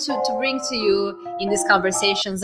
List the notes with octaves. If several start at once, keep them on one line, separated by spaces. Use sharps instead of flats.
C5 D5 F#5 G#5 A5 C6
E6
F4 D#6
F5
E4 F4 D#5 G5 A#5
D#5 F#5 G#5 A5 D6 E6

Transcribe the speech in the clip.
to, to bring to you in these conversations